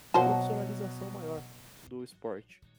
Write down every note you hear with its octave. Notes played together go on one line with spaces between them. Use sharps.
B2 F#3 A#3 C5 F#5 A5